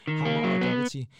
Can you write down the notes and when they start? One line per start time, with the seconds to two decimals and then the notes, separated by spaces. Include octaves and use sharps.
0.07 D#3
0.25 A#3
0.44 F#3
0.61 B3